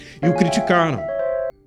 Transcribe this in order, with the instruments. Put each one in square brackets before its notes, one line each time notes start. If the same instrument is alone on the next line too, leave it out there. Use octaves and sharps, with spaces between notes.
[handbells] A#3 F4 G#4 C#5 F5
F5 G#5
E5 G5
E5
C#5
C5 E5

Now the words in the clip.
e o criticaram,